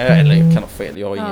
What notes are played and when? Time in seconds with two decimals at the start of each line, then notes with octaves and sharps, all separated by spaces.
0.09 E3
0.20 D3
0.32 E3